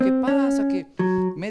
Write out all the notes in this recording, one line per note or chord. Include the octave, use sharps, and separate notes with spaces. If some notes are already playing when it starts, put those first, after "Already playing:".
C4
C#4
F#3